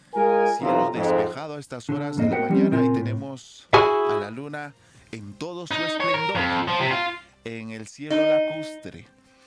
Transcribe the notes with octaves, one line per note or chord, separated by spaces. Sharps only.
G#3 F4 A#4 G#5
B1 F2 C3 E3 F4 A#5
F2 G#2
D3
F2 G#2 A#3 D#5
B3 F#4 A#4 F#5 G5
F3 G3 C4 C#4
C#2 A#2 C4 F4 A#4 G#5
A2
E4 F#4 G#4 G#5
D#4
C#5
A#4
F2
F3
C3
F4
D#4